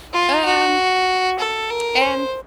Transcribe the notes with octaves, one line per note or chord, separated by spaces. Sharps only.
F4
F#4
A4
A#4
C5